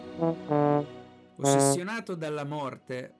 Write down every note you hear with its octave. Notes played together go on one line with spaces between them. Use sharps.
E3
D3
C#3